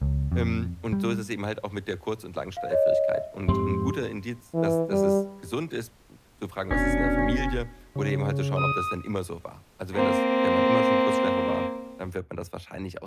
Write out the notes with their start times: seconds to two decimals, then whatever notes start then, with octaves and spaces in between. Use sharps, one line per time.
0.02 C#2
0.32 F2
0.92 G3
2.57 F5
2.70 C#5 D#5
3.14 E5
3.48 F2 G#2 C4 G4 C6
4.54 E3
4.91 G3
6.71 F1 B2 C#4 D4
7.96 C#3
8.57 D#6
9.94 A#3 C4